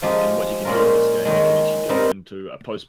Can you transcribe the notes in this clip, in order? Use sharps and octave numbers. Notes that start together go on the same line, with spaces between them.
F3 G#3 D#4 G4
A#2 G#3 C#4 F4 A#4
D#3 G#3 D#4 A#4 C#5
G3 C4 D#4 A#4